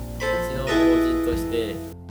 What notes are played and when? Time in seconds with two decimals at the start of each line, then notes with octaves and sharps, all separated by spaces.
0.20 A4 C5 B5
0.67 E4 G#4 A4 B4 D#5